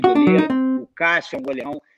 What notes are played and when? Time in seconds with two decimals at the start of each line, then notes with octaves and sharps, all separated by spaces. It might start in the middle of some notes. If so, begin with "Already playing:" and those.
0.04 F#4
0.15 D4
0.27 F#3
0.38 D#4
0.50 C4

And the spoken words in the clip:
goleiro. O Cássio é um goleirão.